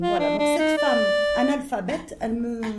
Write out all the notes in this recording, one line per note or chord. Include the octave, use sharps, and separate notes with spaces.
F4
D4
D4
D#4
D5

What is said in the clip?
Voilà. Donc cette femme analphabète, elle me,